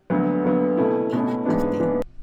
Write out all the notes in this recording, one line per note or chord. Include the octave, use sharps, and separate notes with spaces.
D2 D3 F#3 B3
D2 D3 F#3 B3
B2 A3 C#4 E4
B2 A3 C#4 E4
G#2 E3 B3 D4
E3 B3 D4